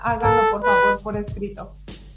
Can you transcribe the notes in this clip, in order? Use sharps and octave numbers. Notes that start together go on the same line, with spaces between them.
A4
B4